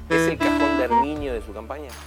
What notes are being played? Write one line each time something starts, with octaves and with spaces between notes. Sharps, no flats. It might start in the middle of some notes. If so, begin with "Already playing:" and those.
E3
D4 E4
E4
A#3 A#5